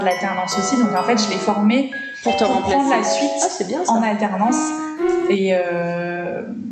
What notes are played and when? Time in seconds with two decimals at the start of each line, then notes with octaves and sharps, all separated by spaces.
0.11 B5 C6 B6 C#7
0.51 E2 F#5 E6
0.83 C#3 G#4 F#5
0.97 A3 A5 B5 D#6
1.30 D#3 E4
1.92 G#6
2.25 D5 G5 C7 E7 G7
2.85 E4 A#5 C#6
3.05 C#5 E5 G#5
4.45 D#4
4.98 F4 F#4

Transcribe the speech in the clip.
de l'alternance aussi. Donc en fait je l'ai formée pour te prendre la suite ah, bien, en alternance. Et euh,